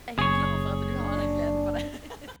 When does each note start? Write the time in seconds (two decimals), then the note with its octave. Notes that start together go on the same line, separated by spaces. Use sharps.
0.19 F#1 G#4 C#5
0.99 D4